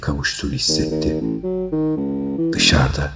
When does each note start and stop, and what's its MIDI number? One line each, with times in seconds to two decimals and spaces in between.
0.68 0.86 39
0.91 1.19 39
1.21 1.36 33
1.43 1.66 54
1.72 1.96 51
1.97 2.38 37
2.38 2.52 52
2.54 2.80 28